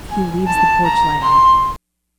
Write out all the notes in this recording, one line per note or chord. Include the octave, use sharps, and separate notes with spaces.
G#5
A5
A#5
C6